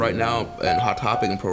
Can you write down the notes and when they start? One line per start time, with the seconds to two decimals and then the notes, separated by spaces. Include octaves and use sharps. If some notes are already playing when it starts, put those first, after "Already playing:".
Already playing: F2 D3 F3 A#3
0.21 F5
0.67 F#5
1.14 F#5